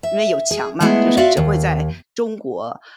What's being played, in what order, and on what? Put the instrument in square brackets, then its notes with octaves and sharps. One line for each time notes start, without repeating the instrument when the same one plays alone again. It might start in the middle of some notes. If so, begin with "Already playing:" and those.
[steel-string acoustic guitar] E5
G#4
G#3 A3 B3 E4 G#4
F4 F#4 D5 E5 F5
D#2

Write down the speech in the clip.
因为有墙嘛，就是只会在中国